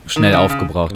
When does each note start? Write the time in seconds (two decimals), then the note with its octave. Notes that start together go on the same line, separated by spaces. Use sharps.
0.16 D#3
0.33 C#3
0.49 C#3